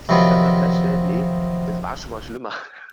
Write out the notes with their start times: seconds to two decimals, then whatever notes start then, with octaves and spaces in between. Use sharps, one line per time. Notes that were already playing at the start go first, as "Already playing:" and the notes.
0.09 C3 D#3 F3 F#3 B3 C4